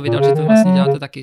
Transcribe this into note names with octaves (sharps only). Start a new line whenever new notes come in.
A#2
C#3
D#3
A3
F#3
C#3